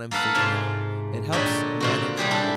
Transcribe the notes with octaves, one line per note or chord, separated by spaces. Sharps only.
A#3 A4 B4 F5 F#5
G#2 C3 F4 G#5 A5
A#2 D3 C#5 D#5 G5 B5
A#2 C4 F#4
C3 G3 G4 G#4
D4 E4 A4